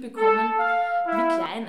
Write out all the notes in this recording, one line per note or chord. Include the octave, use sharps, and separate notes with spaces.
A4
F5
E4